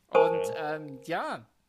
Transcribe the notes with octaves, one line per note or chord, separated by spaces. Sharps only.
A#4 C5 G#5 A5 C#6 D#6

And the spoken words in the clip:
Und ja. ähm, ja,